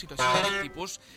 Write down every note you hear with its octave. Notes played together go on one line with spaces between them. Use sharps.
B2
F#3
G3